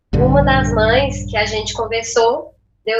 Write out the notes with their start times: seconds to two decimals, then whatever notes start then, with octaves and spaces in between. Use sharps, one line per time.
0.13 A#1 G2 D3